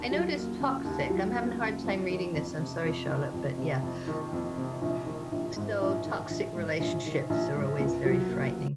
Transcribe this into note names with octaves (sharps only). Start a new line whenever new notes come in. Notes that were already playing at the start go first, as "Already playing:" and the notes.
Already playing: D#2 C#3
F#3
A#3
C#3
D#2
F#3
A#3
C#3
F2
D#3
F2
C3
F2
D#3
F2
C3
F2
D#3
F2
C3
A#1
D#3
A#1
G#2
A#1
D#3
A#1
G#2
A#1
D#3
A#1
G#2
C#2
F#3
A#3